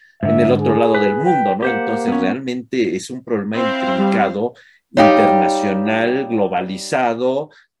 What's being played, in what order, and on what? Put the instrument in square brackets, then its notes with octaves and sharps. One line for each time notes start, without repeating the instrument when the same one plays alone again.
[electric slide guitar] G#2 D3 [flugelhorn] E5
[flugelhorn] G#4
[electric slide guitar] B4
[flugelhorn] G5
[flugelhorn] A#3 [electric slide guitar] G4 C5 F#5
[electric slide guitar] B3 C#4
[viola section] C4 E4 F5
[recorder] G3
[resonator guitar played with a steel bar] G3 D#4 G4 [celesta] C#5 F5 G5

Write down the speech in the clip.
en el otro lado del mundo, ¿no? Entonces realmente es un problema intrincado internacional, globalizado,